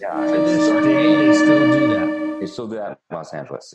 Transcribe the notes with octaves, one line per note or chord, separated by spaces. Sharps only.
D#4 D5